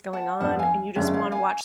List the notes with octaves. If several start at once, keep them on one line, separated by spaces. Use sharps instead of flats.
F#5 A5
F2 F3 B3 D4 F#5 A5
F5 G#5
F#1 F#2 D3 G#3 D4 C#5 F5
C#5 F5
F5 G#5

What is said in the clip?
going on and you just want to watch